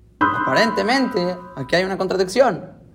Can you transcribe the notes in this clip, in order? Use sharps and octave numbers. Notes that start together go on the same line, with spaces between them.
B5 C6 D#6 E6 F#6 G6